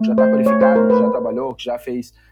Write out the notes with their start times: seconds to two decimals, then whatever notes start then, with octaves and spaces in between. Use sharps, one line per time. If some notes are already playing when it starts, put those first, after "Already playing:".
Already playing: A3
0.18 C5
0.46 C#5
0.61 C5
0.76 A#4
0.90 B4